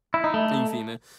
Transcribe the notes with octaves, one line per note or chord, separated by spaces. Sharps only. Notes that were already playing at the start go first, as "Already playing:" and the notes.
E4
D#4
A3